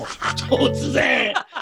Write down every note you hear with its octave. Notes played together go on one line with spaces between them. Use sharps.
F#2 C#3 A3
B4
F#2 C#3 A3 A4 C#5